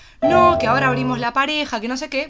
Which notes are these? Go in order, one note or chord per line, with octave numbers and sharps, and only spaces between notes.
F#1 D#2 E5 G5
C#2 C#3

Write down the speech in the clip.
No, que ahora abrimos la pareja, que no sé qué.